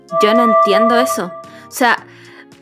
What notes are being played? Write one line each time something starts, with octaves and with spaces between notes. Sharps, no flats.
E5 D6